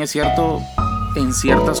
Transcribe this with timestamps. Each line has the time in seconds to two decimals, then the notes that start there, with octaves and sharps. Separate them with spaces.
0.23 C2 D#5 E5 F#5
0.78 G#1 F#2 A3 D#6
1.48 G#1 G#2 F#3 A3 D#4 B4 A#5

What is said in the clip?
es cierto, en ciertas